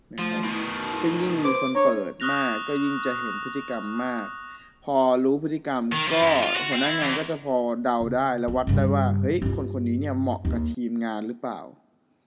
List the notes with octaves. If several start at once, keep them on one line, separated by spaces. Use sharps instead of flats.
F3 A3
B2 D#3 E4
E4
B4 C5 C6 D6
D4 C#5
C#6 D#6 F6 F#6 A#6 F7
D#3
F3
F#2
F4
F#4
C4
E4
E2
C#3
C4
G2 C#3
G2 F4
D#2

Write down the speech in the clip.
นะครับซึ่งยิ่งมีคนเปิดมาก ก็ยิ่งจะเห็นพฤติกรรมมากพอรู้พฤติกรรมก็หัวหน้างานก็จะพอเดาได้และวัดได้ว่า เฮ้ย คนคนนี้เนี่ยเหมาะกับทีมงานหรือเปล่า